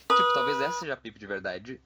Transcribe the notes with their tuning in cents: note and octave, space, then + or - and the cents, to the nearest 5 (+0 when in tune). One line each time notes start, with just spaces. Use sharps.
B4 -25 D#6 +0